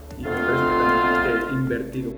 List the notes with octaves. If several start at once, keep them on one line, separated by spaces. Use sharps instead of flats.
F2 D3 A3 C4 F4